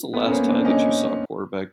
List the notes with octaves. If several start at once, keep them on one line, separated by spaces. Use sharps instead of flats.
A3 B3
C#4
A#3 C4
C4 D4
C#4 D#4